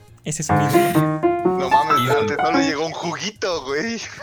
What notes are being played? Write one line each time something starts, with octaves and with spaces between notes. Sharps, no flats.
G#2
F4
D#3
F4
F#3
A5
E6
A4
F#5
C#4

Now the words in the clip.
Ese es un ídolo. no mames, Ídolo. antes no le llegó un juguito, güey.